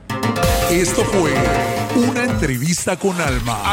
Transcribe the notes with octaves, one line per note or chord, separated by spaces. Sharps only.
C3
A#2 D3
D3 F3
D#3 G3
D3 F3
C3
A#2 D3
A#2 D3
C3
D3 F3
C3 D#3
A#2 D3
C3
A#2 D3
A#2 D3
A#2 D3
C3
A2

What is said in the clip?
Esto fue una entrevista con Alma.